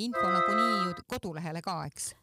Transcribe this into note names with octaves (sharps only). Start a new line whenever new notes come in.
F4 C5 E5 B5 D#6 E6